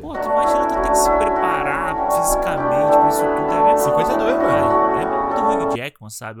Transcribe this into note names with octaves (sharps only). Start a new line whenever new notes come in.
B2 F#3 A3 D4 F#4
A2 F#3 C#4 E4
F#3 A3 D4 F#4
F#3 A3 C#4 E4
F#3 C#4 E4 F#4
F#3 A3 C#4
E3 G3 C#4
B2 F#3 C#4 E4
D3 A3 D4 G4
E3 G3 D4 A4
F#3 B3 E4 B4
D3 A3 E4 A4
F#3 B3 D4
A2 E3 B3 E4
D3 A3 C#4 F#4
A2 F#3 C#4 F#4
C#3 F#3 B3 G4
C#3 G3 C#4 A4